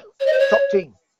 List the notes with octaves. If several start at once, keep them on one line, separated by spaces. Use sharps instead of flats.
C#5
D#5
C5
C#5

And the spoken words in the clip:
top team.